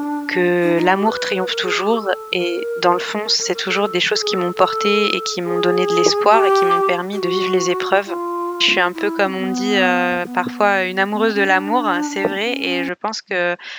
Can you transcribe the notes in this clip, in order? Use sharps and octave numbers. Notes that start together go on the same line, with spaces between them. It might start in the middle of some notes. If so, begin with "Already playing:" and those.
Already playing: D4
D#4
D#4
G4
B4
A#4
G#4
G4
A4
A#4
A#4
A#4
A#4
A4
A4
A4
G#4
A4
A4
G#4
G4
G4
F#4
F4
E4
C4
B3
B3
B3
C4
C#4
D4
C#4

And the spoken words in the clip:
Que l'amour triomphe toujours et dans le fond, c'est toujours des choses qui m'ont porté et qui m'ont donné de l'espoir et qui m'ont permis de vivre les épreuves je suis un peu, comme on dit euh, parfois, une amoureuse de l'amour, hein, c'est vrai, et je pense que